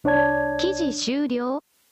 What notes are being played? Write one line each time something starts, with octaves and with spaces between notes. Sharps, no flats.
C2 D4 C#5 D5 A5 G#6